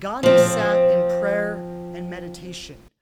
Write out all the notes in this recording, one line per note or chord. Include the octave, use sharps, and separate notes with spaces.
F3 C4